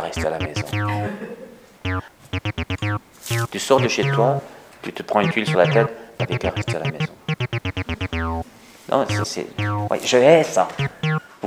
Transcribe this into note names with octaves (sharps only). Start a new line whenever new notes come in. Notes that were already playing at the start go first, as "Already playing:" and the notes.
E2
F#2
G#2
G#2
F#2
F#2
G#2
E2
F#2
G#2
A#2
B2
C#3
E3
D#3
D#3
C#3
B2
B2
E2
G#2
A#2
C#3
D#3
D#3
B2
A#2
F#2
F#2
E2
F#2
E2
G#2
G#2
C#3
D#3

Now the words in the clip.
rester à la maison. tu sors de chez toi, tu te prends une tuile sur la tête, t'avais qu'à rester à la maison. Non, c'est. je hais ça. Vous